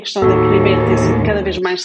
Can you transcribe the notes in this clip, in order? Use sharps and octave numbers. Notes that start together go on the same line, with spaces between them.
D#2 A2 F#4 A4